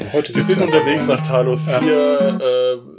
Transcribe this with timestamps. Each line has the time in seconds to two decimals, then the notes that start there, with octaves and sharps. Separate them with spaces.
0.35 E3 G#3
0.68 A#4 A5
0.97 D3 B3
1.18 D#3
1.81 C4 B4
2.20 F#3 A3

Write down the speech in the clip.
Heute Sie sind unterwegs nach Talos 4. Ja. Äh,